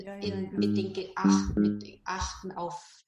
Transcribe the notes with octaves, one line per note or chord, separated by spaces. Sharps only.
G2
G#2
G2
G#2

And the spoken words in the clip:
ja, ja, ja, in, mit den Achten, mit Achten auf